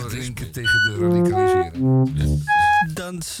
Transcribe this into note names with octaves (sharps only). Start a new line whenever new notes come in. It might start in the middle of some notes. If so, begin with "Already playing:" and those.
F#6
F3
F#4
C3
D2
G#5